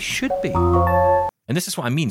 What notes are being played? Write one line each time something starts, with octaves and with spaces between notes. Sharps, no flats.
C#5 F#5
F2 F4 A#5 D#6
C5 F5 C#6
C#5 A5